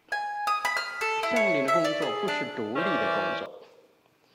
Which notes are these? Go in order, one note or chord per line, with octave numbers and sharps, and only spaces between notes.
G#5
D#6
B5
F6
A4
E4
C#5
E5
D5
G#4
D4
E3 C#4 C5 D5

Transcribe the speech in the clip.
圣灵的工作不是独立的工作，